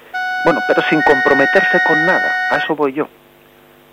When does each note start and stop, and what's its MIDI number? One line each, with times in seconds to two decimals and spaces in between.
0.14 2.63 78
1.00 2.71 94